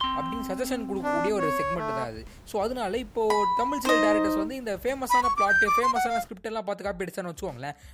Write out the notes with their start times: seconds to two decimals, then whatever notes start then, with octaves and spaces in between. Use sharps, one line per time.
0.01 C4 C6
1.03 D4
1.39 C#5
1.76 A3
3.30 B5
3.85 D#4 C5 D#5
5.10 B5
5.23 C#6
5.36 D6
5.48 G6
5.67 D6
5.82 C6
5.95 F#5
6.09 F5